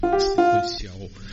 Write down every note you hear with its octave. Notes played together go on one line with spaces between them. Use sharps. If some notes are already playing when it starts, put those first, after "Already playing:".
F4
G4
F4